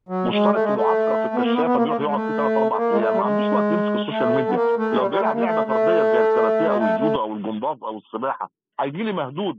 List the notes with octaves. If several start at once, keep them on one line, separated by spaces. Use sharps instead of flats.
F#3
G#3
A3
G#3
A3
B3
A#3
B3
B3
A#3
A#3
A3
G#3
A3
A3
A#3
G#3
A3
G3
G#3
A3
B3
A#3
A3
G#3
G3
G3
A3
A#3
A3
A3
G#3
A3
A3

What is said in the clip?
مشترك في معسكر في الكشافة بيروح يقعد فيه ثلاث أربع أيام ما عندوش وقت يمسك ال social media. لو بيلعب لعبة فردية زي الكاراتيه أو الجودو أو الجمباز أو السباحة هيجي لي مهدود